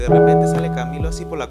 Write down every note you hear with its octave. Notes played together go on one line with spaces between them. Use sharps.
E3 G#4 D5 F#5